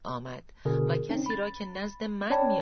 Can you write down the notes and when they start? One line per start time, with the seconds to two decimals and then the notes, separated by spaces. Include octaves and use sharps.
0.65 B2 D3 G#4 A#4
1.09 C4 C#4 D#4
1.26 B5 A6
2.30 C#4 C#5 D5 G5 A5 B5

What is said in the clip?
آمد و کسی را که نزد من می